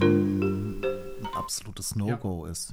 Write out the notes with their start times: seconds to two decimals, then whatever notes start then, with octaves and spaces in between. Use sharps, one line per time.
0.01 D3 A#3 D4 F4 A#4
0.42 G4
0.83 G4 C5
1.24 A#5
1.33 C6